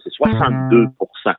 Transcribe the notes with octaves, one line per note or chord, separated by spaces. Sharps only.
A3
A2
C#3
C3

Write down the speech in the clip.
C'est 62%